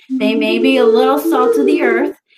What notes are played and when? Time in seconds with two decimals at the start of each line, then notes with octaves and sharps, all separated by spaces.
0.10 C4
0.21 C4
0.35 D4
0.47 F4
0.60 A4
0.73 A4
1.24 E4
1.34 A4
1.43 A#4
1.52 A4
1.63 G4
1.72 F4
1.82 G4
1.91 F4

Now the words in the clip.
They may be a little salt of the earth,